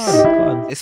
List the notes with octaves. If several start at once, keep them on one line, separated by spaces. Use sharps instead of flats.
G4
D#4
G4
E4